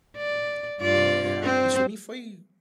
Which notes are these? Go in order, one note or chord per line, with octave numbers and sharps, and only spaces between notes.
D5
G2 F4 D5
C4 C5